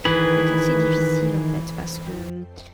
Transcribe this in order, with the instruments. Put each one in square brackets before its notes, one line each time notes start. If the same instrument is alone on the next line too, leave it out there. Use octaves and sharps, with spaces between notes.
[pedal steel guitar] D#3 G#4 B5 [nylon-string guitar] E3 [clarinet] B4